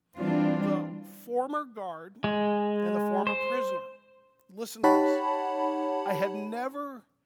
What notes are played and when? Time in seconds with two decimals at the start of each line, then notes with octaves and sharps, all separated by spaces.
0.18 E3 G3 C4 D4 F4
2.24 G#3
3.27 C5
4.83 D#4 G4 C#5 F#5 A5 B5